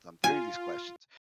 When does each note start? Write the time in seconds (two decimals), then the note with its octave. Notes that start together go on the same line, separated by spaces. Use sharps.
0.24 F4 G#5